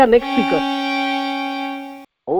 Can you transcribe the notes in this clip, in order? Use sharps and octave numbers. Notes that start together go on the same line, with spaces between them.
C#4 G5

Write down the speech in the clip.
our next speaker who